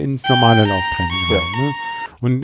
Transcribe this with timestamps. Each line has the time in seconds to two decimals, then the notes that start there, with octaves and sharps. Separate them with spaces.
0.25 G5
0.68 A#5
1.12 C#6
1.56 A#5